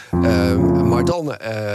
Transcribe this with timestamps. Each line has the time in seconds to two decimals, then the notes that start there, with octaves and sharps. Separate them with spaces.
0.13 F2
0.58 C#3 F3 A3